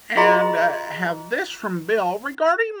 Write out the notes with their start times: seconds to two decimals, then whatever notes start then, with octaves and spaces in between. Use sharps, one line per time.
0.17 F4 G#4 D#5 E5 A#5 C6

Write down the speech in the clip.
and uh, have this from Bill regarding